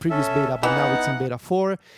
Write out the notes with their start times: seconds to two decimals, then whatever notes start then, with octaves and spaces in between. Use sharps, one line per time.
0.10 C#4 A4 E5
0.63 E3 B3 D#4 F#5